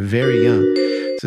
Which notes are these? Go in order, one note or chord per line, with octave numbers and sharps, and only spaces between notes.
D4 F#4 A#4 B4
C5